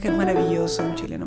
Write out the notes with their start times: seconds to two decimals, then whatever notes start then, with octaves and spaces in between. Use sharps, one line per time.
0.08 E4
0.23 F#4
0.36 F#3 C#4 A4
0.79 E4